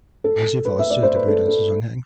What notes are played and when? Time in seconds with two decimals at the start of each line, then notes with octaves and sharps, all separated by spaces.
0.24 A4
0.65 B4
0.79 E5
0.90 D5
1.03 C5
1.16 B4
1.28 A4
1.48 A4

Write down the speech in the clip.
Man siger for os uh, debut i den sæson her, ikke?